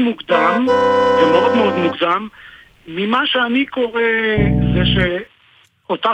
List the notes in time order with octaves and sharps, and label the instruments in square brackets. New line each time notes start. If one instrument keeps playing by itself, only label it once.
[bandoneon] A#3 B4 C5
[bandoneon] G2 C4 [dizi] B4
[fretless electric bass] B1 D3